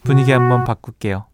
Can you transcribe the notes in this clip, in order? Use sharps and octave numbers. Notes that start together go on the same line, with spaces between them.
B2 F#4
F#4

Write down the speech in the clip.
분위기 한번 바꿀게요.